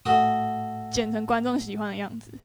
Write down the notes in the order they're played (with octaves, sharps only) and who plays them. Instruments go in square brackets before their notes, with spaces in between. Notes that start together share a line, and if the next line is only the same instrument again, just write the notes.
[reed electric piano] A2 [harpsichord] A3 F#4 D#6